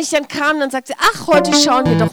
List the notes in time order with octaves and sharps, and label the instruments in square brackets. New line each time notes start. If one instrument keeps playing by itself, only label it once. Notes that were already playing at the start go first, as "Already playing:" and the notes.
[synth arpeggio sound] F#3 D4 F4
D4
[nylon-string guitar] G#2 E3